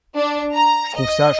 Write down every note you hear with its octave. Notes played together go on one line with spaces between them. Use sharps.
D4
A#5
D#5